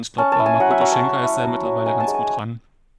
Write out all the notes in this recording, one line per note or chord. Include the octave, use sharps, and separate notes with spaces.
C#4 A5
A5
E4
G#5
F#3 F#5
E5
F#3 C#5
A5
C#4
E4
F#3
F#3
D#4 G#5
A5
G#3
G#5